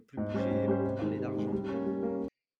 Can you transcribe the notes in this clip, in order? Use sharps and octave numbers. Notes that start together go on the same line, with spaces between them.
G#2
G3 C#4 G4 C5
G#2
G3 C#4 G4 C5
C3
D#3 G#3
C3
D#3 G#3
G3
A#3 C#4
G3
A#3 C#4